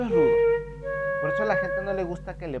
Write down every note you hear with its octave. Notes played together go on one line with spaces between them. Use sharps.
A#4
C#5